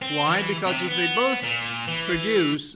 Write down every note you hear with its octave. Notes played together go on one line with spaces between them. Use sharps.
C4
E3
C3
B3
A#2
E3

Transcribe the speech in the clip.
Why? Because if they both produce